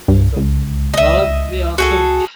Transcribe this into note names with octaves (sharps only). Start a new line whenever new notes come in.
C2 G2
C#2
D#5 E5
F#4 G#4 A4